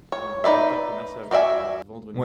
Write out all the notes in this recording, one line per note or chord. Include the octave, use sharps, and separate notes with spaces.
C#5
D#4 B4 D5 E5
B3 F#4 D5 E5 G#5